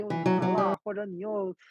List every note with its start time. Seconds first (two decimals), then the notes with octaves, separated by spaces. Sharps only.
0.10 E3
0.26 F#3
0.42 F#3
0.58 G3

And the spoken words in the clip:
又女权了，或者你又